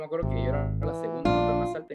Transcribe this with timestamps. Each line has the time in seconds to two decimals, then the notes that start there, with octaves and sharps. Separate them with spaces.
0.23 G#1 C3
0.82 E3
1.25 A#1 D4 F4